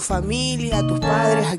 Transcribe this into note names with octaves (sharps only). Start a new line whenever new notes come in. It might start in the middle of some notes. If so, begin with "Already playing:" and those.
D2 D#3
C3 A#3 D#4 D#5 C#6
D#3 A#3 C#4 A4 G#5 A5